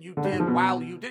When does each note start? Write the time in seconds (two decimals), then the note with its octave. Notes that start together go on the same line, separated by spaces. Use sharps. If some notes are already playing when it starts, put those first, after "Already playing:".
0.17 D3
0.25 G3
0.32 G#2
0.40 F3
0.47 B2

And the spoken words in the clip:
you did while you did.